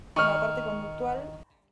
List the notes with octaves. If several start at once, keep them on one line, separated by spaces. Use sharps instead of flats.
D#3 C#6 F6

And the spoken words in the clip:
en la parte conductual,